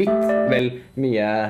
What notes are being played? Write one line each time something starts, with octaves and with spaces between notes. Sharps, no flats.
A3 G4 E5
D5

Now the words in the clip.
litt vel mye